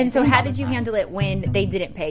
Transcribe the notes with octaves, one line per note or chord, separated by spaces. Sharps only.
G2 A#2 D4
D#1 C#3
D2 G2 B2 B3